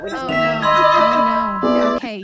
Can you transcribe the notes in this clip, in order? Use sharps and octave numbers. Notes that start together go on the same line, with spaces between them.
D#3 E5 B6 F7
D#5 B5 C6 E6 G#6
B3 E4 G#4 D5